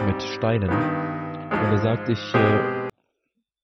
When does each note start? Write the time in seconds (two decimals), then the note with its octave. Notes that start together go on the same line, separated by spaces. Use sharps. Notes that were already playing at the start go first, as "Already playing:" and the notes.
Already playing: G#2 G3 C4
0.68 G2 D#3 B3
1.51 G#2 F3 G#3
2.34 B2 G#3 C4 G4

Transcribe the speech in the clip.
mit Steinen. Und er sagt, ich äh,